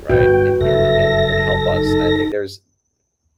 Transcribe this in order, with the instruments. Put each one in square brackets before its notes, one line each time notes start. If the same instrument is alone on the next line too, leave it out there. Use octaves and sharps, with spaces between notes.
[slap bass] D1 G1 [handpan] F#4 B4 [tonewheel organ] G5
[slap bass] F#1 G2 [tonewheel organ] A4 A#6 [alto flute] E5
[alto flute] D#4